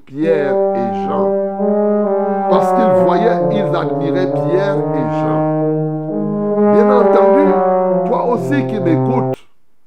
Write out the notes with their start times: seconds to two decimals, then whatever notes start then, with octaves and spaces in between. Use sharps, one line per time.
0.24 G3
1.15 G3
1.59 G#3
2.04 G3
2.49 F#3
2.95 F3
3.40 D3
3.85 C#3
4.30 D3
4.74 D#3
5.65 D#3
6.10 G#3
6.54 G#3
6.99 G3
7.44 F#3
7.90 F3
8.35 C3
8.79 C3